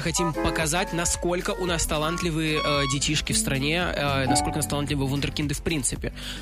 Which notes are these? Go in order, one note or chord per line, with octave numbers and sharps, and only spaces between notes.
D5 G5 B5 D#6
E4 G#4 A4 C5
C#5 A5
A#4
C#6 F6
C#6
A3
F#2
D4 F#5 G#5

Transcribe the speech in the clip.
хотим показать, насколько у нас талантливые э, детишки в стране, э, насколько у нас талантливые вундеркинды в принципе.